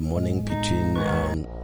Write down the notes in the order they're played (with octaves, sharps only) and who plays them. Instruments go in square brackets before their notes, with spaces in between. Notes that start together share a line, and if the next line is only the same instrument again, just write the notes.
[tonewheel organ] A2 G#3
[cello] D#4
[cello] G#2 D#3 [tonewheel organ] B4 C#6